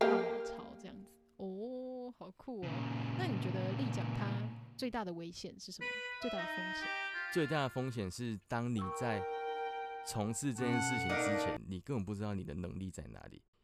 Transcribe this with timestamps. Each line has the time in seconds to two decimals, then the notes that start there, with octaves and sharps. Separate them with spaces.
0.01 A#3 G4 F5
2.63 A#2 C#3
5.81 B4
6.21 E5
6.38 D#4
6.81 G4
7.14 F4
8.79 A#4 G5 C#6 E6
10.58 B2 C#4 A4 F#5
11.09 A#3 D4 D#4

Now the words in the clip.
浪潮这样子。哦，好酷哦。那你觉得立桨它最大的危险是什么？最大的风险？最大的风险是当你在从事这件事情之前，你根本不知道你的能力在哪里。